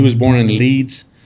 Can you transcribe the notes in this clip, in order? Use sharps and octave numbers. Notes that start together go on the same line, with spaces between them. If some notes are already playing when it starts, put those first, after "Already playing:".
Already playing: A#2
B2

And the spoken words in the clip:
was born in Leeds,